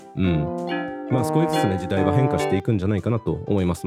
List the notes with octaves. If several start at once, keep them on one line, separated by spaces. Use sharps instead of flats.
F3 B3
D4 F4 C5 G5
D#3 B3
D4 F4 C5 G5
D3 D4
G4 B4 D5 G5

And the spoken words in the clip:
うん。まあ少しずつね時代は変化していくんじゃないかなと思います。